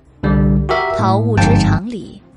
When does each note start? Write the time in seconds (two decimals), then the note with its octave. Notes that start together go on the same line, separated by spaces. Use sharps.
0.23 C2 D3 G3
0.69 F#4 G4 A#4 E5
0.99 A2
1.37 G1 F2 G#2 G5 A5